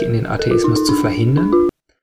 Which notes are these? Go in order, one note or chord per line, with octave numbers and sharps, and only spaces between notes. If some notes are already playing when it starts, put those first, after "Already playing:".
Already playing: A#4
A4
F4
D#4
D#4
D4
D4
F4